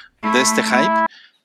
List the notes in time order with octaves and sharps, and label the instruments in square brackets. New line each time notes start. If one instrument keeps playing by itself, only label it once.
[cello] A3 [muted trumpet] E4
[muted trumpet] E4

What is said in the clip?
de este hype.